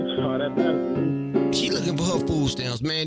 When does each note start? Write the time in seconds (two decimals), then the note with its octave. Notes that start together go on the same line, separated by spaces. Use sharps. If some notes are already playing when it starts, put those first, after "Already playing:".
Already playing: G3 C4 F4
0.17 C3
0.56 G3 C4 F4
0.95 C#3
1.34 G3 C#4 F4 G#4
1.74 C#3
2.13 G3 C#4 F4 G#4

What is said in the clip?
That's all that matters to me. She looking for her food stamps, man.